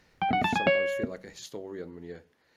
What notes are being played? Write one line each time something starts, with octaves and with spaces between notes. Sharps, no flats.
G5
F#5
A5
G#5
C#5